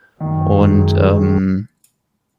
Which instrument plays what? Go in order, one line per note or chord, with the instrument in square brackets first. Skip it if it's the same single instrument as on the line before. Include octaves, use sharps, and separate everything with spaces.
[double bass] F#2 [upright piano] D#3
[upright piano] G#3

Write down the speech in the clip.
Und ähm,